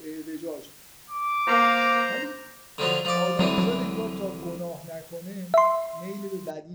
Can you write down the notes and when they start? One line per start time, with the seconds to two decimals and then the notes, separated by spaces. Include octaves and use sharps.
1.11 D6
1.47 A#3 C5 A#5
2.78 D3 F3 F#3
3.05 F3 D5
3.39 C2 D3 E3 F#3
3.58 F#3
5.54 E5 C6